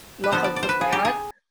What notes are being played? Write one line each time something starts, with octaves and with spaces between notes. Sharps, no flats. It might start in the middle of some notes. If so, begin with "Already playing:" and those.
B4
D3 F3 B3 C5
D5
D5
C5
B4
G#4
G4
G#4